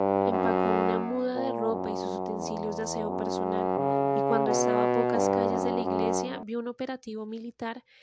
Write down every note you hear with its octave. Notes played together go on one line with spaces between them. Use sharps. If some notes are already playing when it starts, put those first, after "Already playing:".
Already playing: G2
F#2
A#2
F#2
E2
F#2
C#3
B2
G2
F#2
F#2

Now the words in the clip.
Empacó una muda de ropa y sus utensilios de aseo personal, y cuando estaba a pocas calles de la iglesia vio un operativo militar